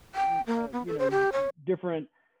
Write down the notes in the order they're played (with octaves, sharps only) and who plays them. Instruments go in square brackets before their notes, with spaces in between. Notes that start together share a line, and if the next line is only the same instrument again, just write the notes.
[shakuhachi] G5
A#3
B3
A4
C5
G4
C#5